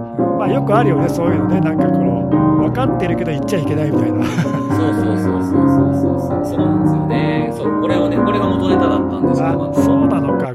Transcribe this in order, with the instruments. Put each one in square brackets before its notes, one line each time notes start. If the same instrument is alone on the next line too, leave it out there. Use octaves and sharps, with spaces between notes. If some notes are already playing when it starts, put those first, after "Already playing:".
Already playing: [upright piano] A#2
F3 G#3 C#4 F4
C#2
C#3 G#3 D#4 G#4
A#1
G#2 F#3
D#3
F#3 C#4 F4
F1
D#2 D#3 G#3 D#4
B1
A#2 F3
A#2
G#3 C#4
G#2
F3 B3 D#4
B2
G#3 C#4
G#2
F#3 A#3 D#4
F#2
C#3 F3 G#3 D#4
F#1
F2 F3
A#1
G#2 D#3 F#3
D#2
D#3 A#3 F4 A#4
A#2
G#3 D#4 A#4
A#1
A#2 G#3 B3
F#2
F3 G#3 D#4 F#4
F2
C#3 F3 B3
G#1
F#2 C#3 G#3 C#4
A#2
F#3 C#4 F4 B4